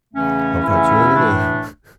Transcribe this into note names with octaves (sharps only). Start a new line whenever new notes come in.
E2 C#3 E3 A3 C#4
E2 C#3 E3 A3 C#4 E4
A2 E3 A3 D4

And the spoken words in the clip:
好看。除了那个，